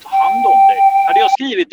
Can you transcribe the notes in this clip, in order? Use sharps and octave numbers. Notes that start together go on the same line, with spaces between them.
G5